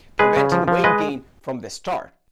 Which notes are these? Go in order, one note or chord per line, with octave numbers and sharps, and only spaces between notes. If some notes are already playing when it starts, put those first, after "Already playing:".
G#3 G#4 B4
C#3
F3
F3
G#3 B4 D#5